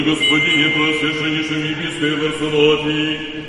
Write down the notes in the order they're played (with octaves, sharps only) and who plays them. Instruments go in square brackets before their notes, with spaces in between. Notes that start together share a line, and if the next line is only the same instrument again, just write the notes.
[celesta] C7 F#7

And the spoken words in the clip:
Господине Просвященнейшем епископе Варсонофии,